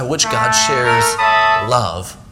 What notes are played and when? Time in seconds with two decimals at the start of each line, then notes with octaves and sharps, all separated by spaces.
0.23 A3
0.84 A3 A#4
1.18 A3 C#5 E5 A5 B5 D#6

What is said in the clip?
which God shares love